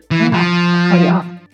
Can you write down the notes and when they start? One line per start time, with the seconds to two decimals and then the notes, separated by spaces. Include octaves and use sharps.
0.11 E3
0.33 F3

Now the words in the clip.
うん。あやっぱりあ